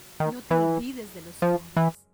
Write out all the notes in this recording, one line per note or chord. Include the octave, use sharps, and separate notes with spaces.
D#3
E3
F3
E3